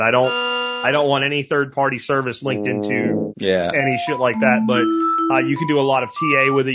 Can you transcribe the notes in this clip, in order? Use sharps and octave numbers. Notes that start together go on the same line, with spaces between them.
B3 F6
G#2
A1
F5
B5
A3
E4
E6
E4
B5
D6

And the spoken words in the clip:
I don't. I don't want any third party service linked into Yeah. any shit like that. But uh, you can do a lot of TA with it.